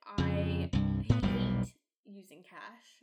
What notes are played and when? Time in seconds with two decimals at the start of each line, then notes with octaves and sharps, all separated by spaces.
0.18 F2 C#3
0.73 C2 G2
1.09 A2 B3
1.23 E1 B1 A#2 G3